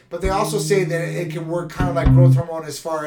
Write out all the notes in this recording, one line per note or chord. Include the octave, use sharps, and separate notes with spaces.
D#3
C#3
C3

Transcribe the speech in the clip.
But they also say that it can work kind of like growth hormone as far